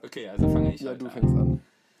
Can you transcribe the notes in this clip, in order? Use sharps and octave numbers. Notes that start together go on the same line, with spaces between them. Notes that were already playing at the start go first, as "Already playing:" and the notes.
F1 D#2 D#3
D2 C3 F3 C4